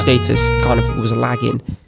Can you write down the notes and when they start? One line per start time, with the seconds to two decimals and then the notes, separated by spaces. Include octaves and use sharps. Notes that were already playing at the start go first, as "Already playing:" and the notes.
Already playing: F#2 E3 A#3 G#4
0.34 B1 B2 A#3 A#4
0.89 D#3 G#4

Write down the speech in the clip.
status kind of was lagging.